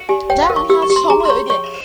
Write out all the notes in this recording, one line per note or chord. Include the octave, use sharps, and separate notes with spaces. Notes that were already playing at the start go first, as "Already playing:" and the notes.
G4 G#5
C#5 G5
F5
A#4
C#6
G4 E6
C#6
G4
C6
G#4 A#5
C6
C#5 C#6
C#5 C#6